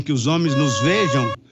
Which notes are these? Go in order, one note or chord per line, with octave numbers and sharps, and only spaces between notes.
C#5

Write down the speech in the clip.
que os homens nos vejam,